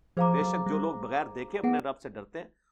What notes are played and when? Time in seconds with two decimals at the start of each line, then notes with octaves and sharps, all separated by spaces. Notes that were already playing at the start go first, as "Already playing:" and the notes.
0.17 F3 G#4 C5 F5 A#5 D6
0.41 F#3
0.66 G3
1.64 B3 G#4 F#5